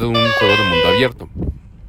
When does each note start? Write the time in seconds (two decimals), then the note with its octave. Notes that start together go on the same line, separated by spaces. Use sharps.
0.15 D5
0.25 C#5
0.41 B4
0.49 C5
0.72 B4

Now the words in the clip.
de un juego de mundo abierto.